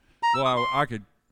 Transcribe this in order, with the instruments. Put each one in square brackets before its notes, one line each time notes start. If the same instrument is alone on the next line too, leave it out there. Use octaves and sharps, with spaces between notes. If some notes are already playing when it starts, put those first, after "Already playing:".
[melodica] A#5
E6
D#6
C6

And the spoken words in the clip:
Boy, I, I could,